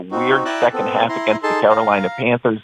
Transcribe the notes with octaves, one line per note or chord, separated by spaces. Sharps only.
C4 D#4 F#4
E4 D5 G5 A#5 E6 F#6
B3 C4 A4
E4 A#5 C6
D#4 G#4 A4 A5 C6
F5 A#5